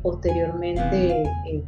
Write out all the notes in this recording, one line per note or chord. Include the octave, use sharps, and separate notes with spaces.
G#5
E2 C3 E3 B3 F5
F5
G#5